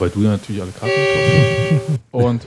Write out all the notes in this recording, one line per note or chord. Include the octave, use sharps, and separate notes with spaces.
G4 C#5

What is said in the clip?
weil du ja natürlich alle Karten wegkaufst. Und,